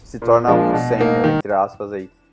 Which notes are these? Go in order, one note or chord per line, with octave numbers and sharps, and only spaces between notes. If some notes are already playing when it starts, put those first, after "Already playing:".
A#2
F3 G#3 D4 F4
B2
A#3 D#4
D#3